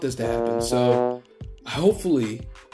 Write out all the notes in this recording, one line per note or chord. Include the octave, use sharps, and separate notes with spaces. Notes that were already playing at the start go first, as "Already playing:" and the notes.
A#2
B2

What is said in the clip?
this to happen. So, hopefully,